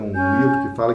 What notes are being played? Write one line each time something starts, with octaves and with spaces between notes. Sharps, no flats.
C#4 G#5 G6